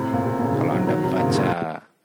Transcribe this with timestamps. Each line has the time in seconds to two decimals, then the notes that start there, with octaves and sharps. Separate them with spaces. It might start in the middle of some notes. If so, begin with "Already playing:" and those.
Already playing: A2 C3
0.13 A#2
0.26 C3
0.39 A#2 C#3
0.55 C3 D#3
0.71 D#3 F#3
0.87 D#3 F#3
1.04 C3 D#3
1.19 A#2 C#3
1.29 A#2
1.35 A2 C3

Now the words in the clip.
Kalau Anda baca